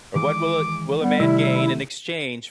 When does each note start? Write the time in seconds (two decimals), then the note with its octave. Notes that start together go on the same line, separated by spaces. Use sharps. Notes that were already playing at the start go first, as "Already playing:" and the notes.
0.15 D#3 E3 G#3 D6
1.02 G3 B3
1.20 C3 D#3 A3 E4